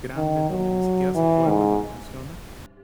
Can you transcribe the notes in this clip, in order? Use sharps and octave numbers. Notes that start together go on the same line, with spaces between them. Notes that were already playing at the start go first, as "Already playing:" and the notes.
D#3
F#3
E3
G#2